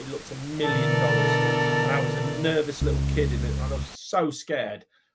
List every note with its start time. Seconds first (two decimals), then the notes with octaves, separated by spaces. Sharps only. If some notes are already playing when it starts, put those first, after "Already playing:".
0.61 B2 D3 E3 A4 A#4 D5
2.81 C#2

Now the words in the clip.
He looked a million dollars, and I was a nervous little kid in it, and I was so scared.